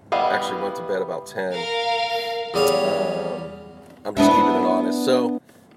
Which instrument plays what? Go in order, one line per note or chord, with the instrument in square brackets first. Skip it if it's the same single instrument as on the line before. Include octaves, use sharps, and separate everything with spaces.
[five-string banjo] G3 B3 E4 D#5 F5
[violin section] A#4 F5
[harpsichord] E2 G3 G#4 C#5 F5
[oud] B3 D4 E4